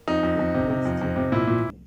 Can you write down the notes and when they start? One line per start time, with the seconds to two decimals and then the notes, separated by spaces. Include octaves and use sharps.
0.08 F2 D#4
0.23 F2
0.39 F2
0.54 C3
0.70 C3
0.85 F2
1.01 F2
1.16 C3
1.32 A#2 E4
1.47 A#2